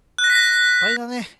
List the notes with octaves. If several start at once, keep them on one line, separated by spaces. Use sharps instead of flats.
F#6
A#6
B6
A#6